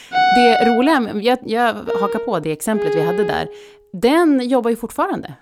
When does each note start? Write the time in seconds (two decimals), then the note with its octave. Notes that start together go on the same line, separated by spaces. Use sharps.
0.13 F#5
1.87 A#4
2.74 G#4